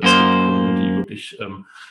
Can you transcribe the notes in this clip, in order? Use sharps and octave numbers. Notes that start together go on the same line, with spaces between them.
F#2 A#3 C5